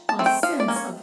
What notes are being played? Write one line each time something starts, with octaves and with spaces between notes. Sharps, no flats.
A5
A3 C4
G5
F3 F5
D5
A#3 C#4
C#5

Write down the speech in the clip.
our sense of